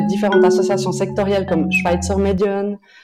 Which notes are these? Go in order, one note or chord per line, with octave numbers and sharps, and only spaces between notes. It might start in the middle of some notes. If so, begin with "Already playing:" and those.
Already playing: G#3
A3 F#4
C#3
F2
F#3
E2